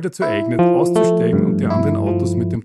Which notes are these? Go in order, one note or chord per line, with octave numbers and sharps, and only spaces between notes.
E4
F3
A3
G2
E4
F3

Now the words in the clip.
dazu eignet, auszusteigen und die anderen Autos mit dem